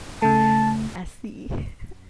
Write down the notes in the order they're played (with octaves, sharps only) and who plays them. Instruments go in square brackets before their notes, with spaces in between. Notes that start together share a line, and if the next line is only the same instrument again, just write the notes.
[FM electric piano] C#3 A3 [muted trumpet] A5